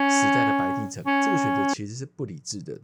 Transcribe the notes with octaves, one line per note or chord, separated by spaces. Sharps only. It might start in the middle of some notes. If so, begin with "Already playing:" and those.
Already playing: C#4
C#4